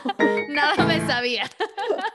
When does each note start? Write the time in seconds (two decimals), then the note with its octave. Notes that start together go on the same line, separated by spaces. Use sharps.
0.19 G#3 A#4 A#6
0.37 C#7
0.55 D7
0.77 C#2 A2 E3